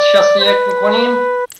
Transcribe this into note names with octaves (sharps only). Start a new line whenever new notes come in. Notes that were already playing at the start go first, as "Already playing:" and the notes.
Already playing: D5
C5
B4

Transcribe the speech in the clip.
61 بکنیم